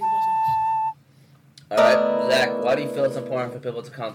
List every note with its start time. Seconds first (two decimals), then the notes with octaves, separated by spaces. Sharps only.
0.01 A5
1.77 A3 B3 E4 A#4 D5 D#5